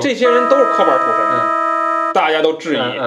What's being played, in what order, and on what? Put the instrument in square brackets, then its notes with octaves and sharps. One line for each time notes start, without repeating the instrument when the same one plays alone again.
[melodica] E4 D#5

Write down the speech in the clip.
这些人都是科班出身大家都质疑。